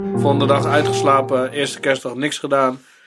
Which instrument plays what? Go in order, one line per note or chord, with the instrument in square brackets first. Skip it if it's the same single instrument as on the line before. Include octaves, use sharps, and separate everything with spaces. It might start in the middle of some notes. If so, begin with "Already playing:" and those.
Already playing: [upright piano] G3
A#2
A#3
G4
G4